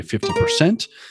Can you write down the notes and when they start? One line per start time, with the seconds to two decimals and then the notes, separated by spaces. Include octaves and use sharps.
0.23 G4
0.29 A#5
0.36 A#4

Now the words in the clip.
50%